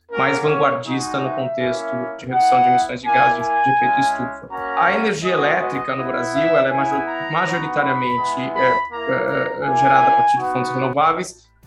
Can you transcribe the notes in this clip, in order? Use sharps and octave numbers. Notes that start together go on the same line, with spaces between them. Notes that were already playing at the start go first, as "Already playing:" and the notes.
A#3 C#4 F#4 A#4
C#5
G#3 D#4 F#4
E5
A#3 C#4 E4
B3 E4 F#5
A#3 E4 G#5
G#5
G#3 C#4 E4
A#3 C#4 F#4 A#5
G#3 B3 F#4 D#5
D#5
B3 E4
E5
B3 E4 G#5
A#5
B3 D#4 F#4
B5
G#3 B3 E4
B5
A#3 E4 A#5
A#5
A#3 E4 G#5
B3 D#4 F#4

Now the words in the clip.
mais vanguardista no contexto de redução de emissões de gases de, efeito estufa. A energia elétrica no Brasil ela é major, majoritariamente é, é, é, gerada a partir de fontes renováveis,